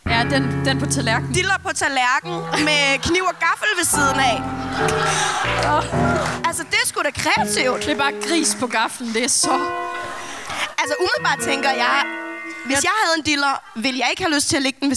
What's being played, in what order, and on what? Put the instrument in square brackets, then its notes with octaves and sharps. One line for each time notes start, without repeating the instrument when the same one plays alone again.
[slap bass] F2 C#3
[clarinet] E3
[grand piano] F1 F#2 C3 G4 A5 E6
D#3 F#4 A4
G4
A#1 D4 B4
E2 B2 D3 D#3 F#3
E3
[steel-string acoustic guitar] G#3
[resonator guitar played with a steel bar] F4 [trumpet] B4
[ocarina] B4 [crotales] C#6 A#6
[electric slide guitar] F#2 E3
[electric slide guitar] A#3 C4 F4 [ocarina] A#4 [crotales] F#6
[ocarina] D#5
[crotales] D6
[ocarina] E4 [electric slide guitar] E5 A#5 [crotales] F#6 C7 D#7